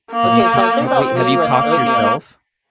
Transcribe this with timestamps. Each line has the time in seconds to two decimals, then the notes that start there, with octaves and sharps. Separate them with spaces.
0.11 A#3
0.85 C4
1.21 A#3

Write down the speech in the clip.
Have Okay, you, so the thing have, about we- have you cocked oatmeal yourself?